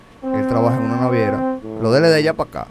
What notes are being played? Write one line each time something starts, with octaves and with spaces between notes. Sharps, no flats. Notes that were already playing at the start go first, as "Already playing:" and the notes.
C4
A2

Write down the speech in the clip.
él trabaja en una naviera. Lo de él de allá para acá,